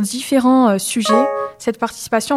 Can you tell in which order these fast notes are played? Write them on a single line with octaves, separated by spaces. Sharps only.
D#5 C#5 G#4